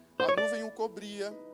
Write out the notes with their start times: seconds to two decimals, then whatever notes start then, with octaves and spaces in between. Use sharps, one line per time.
0.20 C5
0.29 C#5
0.38 D5